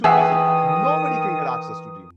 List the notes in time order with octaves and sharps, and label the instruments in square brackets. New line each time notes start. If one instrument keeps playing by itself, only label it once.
[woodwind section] D#3 D#6 [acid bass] E3 [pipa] G#4 E5 F#5 [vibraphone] G5